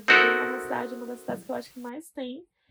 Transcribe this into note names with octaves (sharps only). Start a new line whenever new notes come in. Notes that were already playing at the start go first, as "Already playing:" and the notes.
C4 D#4 E4 F#4 A4 A#4